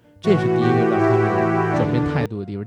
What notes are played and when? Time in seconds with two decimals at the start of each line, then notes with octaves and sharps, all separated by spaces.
0.24 A2 E3 F#4
0.61 G4
0.98 E4
1.72 E2 D3 D4